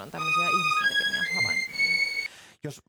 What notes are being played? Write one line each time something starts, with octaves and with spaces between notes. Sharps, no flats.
D#6
G#6
C7
C#7